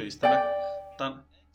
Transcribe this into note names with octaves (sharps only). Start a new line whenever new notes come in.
D5 G5